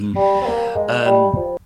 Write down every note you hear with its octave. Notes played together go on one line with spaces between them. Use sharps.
G3
C4
A#3
G#3
G3
F3